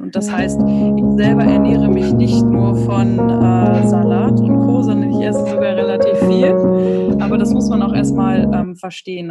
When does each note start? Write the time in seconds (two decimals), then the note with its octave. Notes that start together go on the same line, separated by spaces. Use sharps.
0.16 G#3
0.38 C#2
0.59 C#2
0.81 G#3
1.02 C#2
1.24 C#3
1.46 C#2
1.68 C#2
1.89 F#4
2.11 A#2
2.32 A#3
2.54 A#2
2.75 A#3
2.97 A#2
3.18 A#3
3.40 A#2
3.62 G#3
3.83 G#3
4.05 A#4
4.26 A#2
4.49 C#4
4.70 C#4
4.91 C#4
5.13 G#3
5.34 C#5
5.57 C#5
5.78 A#4
6.00 C#5
6.22 F#3
6.42 C#5
6.64 F#3
6.85 A#4
7.08 C#2
7.30 A#3
7.50 C#2
7.72 A#3
7.94 C#3
8.16 A#3
8.37 C#2